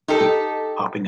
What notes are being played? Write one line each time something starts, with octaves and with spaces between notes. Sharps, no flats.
D#4 G4 A4